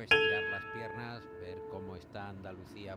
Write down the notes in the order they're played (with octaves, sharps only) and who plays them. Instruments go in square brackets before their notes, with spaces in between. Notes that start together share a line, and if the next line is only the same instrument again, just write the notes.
[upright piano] A4 G#6 D#7 F7 G7